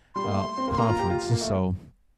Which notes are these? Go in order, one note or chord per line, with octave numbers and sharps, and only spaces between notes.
G3 C6
A#3
A3
C4
A#3
C6
A#3 A#5
F4
G4
F4
A#3
A3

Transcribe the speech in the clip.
uh, conference. So